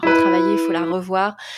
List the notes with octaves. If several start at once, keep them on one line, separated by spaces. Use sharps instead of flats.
E4 B4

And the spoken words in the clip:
retravailler, faut la revoir,